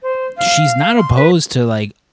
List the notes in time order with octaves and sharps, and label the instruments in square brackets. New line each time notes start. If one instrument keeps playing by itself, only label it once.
[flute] C5
F5
C6
B4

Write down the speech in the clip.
she's not opposed to like